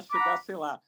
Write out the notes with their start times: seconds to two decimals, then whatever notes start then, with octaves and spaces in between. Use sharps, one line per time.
0.10 D6
0.13 B5
0.16 A#5
0.19 F#5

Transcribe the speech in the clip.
chegar, sei lá,